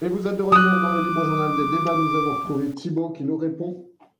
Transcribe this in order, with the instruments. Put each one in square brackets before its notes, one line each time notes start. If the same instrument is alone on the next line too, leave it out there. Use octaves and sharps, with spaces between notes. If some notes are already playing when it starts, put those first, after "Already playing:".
[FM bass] F#3 [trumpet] D6 [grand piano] D#6 F#6